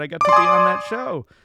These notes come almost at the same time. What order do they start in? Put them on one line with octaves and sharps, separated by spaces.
D6 D5 C6 G#5 D#6